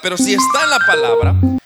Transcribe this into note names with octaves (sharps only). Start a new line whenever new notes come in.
C4
C6
D6
F6
G6
A#4
A#4
F#2
C4